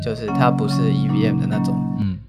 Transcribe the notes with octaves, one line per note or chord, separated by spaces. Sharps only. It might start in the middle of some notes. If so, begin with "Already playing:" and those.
Already playing: D#3
C#3 F#3 A#3 C#4 F#5
C#3 F#3 C#4
A#2 F#3 A#3 D#4
D#3 F#3 A#3 C#4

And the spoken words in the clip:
就是它不是 EVM 的那种，嗯。